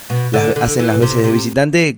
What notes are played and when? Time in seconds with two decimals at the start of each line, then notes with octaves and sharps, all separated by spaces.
0.10 B2
0.34 D3
0.56 D3
0.79 E3
1.02 C3
1.24 C3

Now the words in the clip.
las, hacen las veces de visitante?